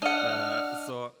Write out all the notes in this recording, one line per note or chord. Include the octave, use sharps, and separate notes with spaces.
D4 D#5 F#5 F6